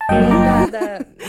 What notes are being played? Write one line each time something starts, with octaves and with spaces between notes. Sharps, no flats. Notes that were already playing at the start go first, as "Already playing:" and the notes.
A5
G1 G2 F#3 A#3 D#5 G5
A#5 D6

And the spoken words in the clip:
Ну, да, да.